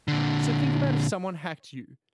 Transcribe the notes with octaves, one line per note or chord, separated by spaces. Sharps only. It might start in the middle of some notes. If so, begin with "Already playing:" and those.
A#2 D3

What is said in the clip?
So think about if someone hacked you,